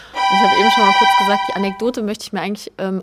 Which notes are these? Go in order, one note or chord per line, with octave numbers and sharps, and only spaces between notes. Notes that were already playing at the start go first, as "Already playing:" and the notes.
G5 B5